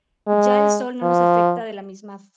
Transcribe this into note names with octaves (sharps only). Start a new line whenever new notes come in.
G#3
F3